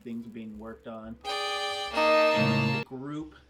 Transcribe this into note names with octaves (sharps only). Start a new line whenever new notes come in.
G#4 D5 G5
A#3 D#4 D#5 A5
C#2 F#2 A2